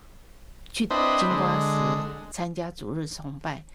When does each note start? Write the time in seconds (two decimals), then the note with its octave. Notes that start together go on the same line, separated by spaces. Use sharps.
0.90 C4 D4 E4 B4 C5 D#5
1.31 D3 G#3